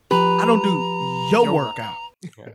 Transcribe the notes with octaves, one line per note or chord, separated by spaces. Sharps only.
F3 G4 B4 A#5